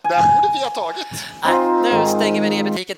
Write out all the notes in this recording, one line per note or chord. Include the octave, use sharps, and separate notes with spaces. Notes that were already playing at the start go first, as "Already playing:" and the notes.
G#5
C4 D#4 F4 C5
G#2 D#3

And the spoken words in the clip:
Den borde vi ha tagit. Nej, nu stänger vi ner butiken.